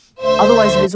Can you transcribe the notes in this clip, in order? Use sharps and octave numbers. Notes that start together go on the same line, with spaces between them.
D2 D3 A3 C5 E5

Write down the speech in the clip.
Otherwise, if it's